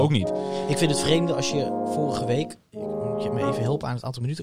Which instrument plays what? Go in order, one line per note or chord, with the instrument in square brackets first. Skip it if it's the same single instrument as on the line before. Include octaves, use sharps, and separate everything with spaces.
[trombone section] D#2 C#3 F#3 D#4
C#4 F4
G#2 F3 A#3
D#2 D#3 G#3
C#4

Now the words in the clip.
ook niet. Ik vind het vreemde als je vorige week... Ik moet je me even helpen aan het aantal minuten.